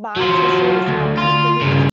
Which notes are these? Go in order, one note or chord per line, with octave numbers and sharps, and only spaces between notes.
F#3 F4
D2
F4
G2 C#3